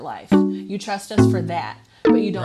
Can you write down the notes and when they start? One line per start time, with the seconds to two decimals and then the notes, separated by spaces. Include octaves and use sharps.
0.32 G3 D4 F#4
1.18 A2 A3 C4 F#4
2.05 A#3 D#4 A4